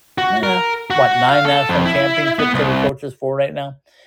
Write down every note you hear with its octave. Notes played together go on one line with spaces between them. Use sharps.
F#4
A#4
F#4
F5
A4
F2
E4
B3
C2